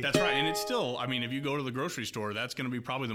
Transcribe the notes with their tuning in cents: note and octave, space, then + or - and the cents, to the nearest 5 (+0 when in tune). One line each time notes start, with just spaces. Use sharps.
G#4 +0 D#5 +0